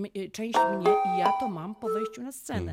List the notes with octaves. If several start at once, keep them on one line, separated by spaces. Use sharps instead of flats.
E3 C5 A#5
G#4 G5
B5
A4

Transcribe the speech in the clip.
y, część mnie i ja to mam po wejściu na scenę.